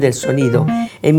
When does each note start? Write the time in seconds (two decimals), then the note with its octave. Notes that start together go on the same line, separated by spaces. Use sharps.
0.23 C5
0.41 A#4
0.54 D#3
0.68 A#3